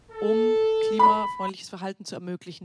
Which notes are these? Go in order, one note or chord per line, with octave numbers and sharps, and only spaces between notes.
A4
B5